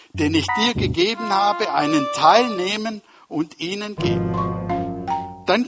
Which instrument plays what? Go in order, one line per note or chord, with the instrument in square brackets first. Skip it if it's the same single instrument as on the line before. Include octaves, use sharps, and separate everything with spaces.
[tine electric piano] F#2
F#5 A#5 B5 D#6 A#6 B6
D2 G2 B2
[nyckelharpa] F4
D5
D5
[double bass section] G#1 B2 F3 [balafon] D#3 F4
[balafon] C6 C#6
[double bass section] F#2 [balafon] C#4 F4 F5
[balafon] G5 A#5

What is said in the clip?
den ich dir gegeben habe, einen Teil nehmen und ihnen geben. Dann